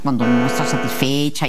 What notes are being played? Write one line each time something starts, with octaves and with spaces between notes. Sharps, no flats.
C#3 F3 A3 B3